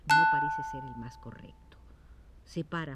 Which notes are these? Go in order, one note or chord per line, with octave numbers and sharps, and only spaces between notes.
A5 F#6